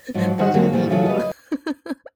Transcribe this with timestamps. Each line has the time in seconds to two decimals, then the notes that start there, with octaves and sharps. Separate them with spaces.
0.14 G#2 F3 F#3
0.39 D#3 G3 F#4 C5 F#5
0.54 D3 F#3 G#3 A#3 C4
0.72 A#2 E3 F3 G3 A3 F4
0.90 C#3 E3 F#3 F4 A4
1.06 B4 D#5